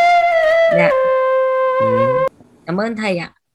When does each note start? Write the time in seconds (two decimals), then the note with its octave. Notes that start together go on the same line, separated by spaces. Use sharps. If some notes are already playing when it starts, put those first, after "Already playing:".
Already playing: F5
0.32 E5
0.43 D#5
0.51 E5
0.71 D5
0.91 C5